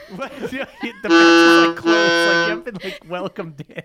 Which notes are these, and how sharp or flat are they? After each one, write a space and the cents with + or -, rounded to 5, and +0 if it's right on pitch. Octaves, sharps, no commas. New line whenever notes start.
E3 +30
E3 +45